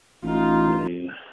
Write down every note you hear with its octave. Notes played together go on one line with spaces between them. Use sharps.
A1 D#4 F4